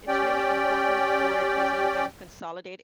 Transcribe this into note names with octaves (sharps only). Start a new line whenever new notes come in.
C#4 G4 D5 G5